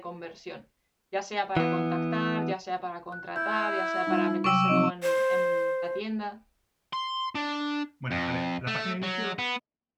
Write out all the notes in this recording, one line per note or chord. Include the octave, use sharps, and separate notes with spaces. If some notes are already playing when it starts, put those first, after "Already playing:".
E3 B3
F#6
E4 G6
G3 D#4 F4
C3 F#3 G5 C#6 D6 E6 D7
F3 C4 D#4 D#5 D7
C5
C6
D4
F2
A3
F#3
B3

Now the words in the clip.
conversión ya sea para contactar, ya sea para contratar, ya sea para meterse luego en, la tienda. Bueno, a ver, la página de inicio